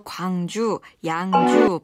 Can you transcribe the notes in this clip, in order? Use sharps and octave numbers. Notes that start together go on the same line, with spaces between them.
B3 D4 F#4 B4 G#5 C6